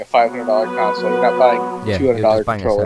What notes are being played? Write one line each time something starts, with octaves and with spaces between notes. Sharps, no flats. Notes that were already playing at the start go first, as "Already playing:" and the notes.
F#3 B3
B4
F#3 B3 B4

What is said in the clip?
a five hundred dollar console. You're not buying Yeah, two you're hundred dollar just buying a controller.